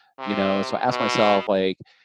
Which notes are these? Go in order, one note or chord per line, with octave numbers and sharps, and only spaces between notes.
C3
B2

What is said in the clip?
You know, so I ask myself, like,